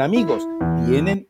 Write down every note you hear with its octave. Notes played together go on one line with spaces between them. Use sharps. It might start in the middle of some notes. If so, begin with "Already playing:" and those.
E4
E2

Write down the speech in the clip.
amigos, tienen